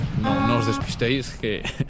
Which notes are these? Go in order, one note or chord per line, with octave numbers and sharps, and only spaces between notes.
C#4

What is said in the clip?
no, no os despistéis, que,